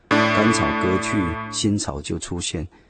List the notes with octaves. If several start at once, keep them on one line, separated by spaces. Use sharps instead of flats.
A2 D4